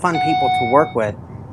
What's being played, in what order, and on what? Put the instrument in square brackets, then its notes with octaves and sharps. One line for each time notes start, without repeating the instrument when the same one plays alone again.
[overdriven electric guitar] F#5